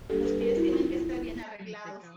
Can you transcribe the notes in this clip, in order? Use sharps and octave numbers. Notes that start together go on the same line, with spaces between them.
G3 A#3 D4 G4 A4
A4 B4
G#4 A#4
E4 F#4
D#4 F4